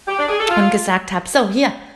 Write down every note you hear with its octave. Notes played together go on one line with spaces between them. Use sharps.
G4
D4
G#4
A4
F4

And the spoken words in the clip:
und gesagt habe, so hier,